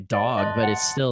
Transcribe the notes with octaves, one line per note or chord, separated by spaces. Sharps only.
D5
D#5 A5 C6 D#6 F#6 A6
F#5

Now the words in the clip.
dog, but it's still